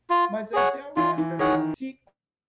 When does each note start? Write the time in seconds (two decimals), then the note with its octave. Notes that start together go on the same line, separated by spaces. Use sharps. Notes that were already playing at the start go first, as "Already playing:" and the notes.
0.10 F4
0.53 G#4 C#5 F#5
0.96 E3 F4
1.18 E3
1.39 D#3 G#4 C#5 F#5